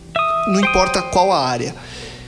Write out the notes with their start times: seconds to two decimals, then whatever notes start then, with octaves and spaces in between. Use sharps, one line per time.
0.16 E5 D#6
0.63 C5 G5 D#6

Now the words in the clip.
Não importa qual a área.